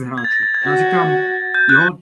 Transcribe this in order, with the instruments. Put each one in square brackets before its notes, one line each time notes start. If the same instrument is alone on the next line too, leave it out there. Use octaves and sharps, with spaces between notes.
[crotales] G#6
A6
A#6
A6
G#6
[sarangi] F#4
[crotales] G6
F#6